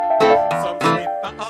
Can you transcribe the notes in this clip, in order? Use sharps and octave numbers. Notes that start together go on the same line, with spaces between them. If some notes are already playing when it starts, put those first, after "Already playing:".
Already playing: F5 G5 A5
E5 G5
A3 C4 E4 A4 G5
D5 F5
E2
C3 E3 A3
G5